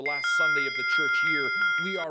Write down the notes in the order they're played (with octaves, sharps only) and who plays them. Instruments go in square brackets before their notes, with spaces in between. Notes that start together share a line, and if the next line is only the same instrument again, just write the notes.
[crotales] C7
F6
F6
C7
C7
F6
F6
C7
C7
F6
C7